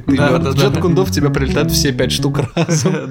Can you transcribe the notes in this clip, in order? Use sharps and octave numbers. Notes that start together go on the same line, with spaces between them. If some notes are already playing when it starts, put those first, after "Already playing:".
F#2 C#4
E3
C#3
E3
F#2
C#3
F#2 E3
C#3
F#2
C#3
C#2
F#3
B2
E3
C#2
B2
D2
C#3
D3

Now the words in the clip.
ты Да, мертв. да, Джет да. Кундо в тебя прилетают все пять штук разом.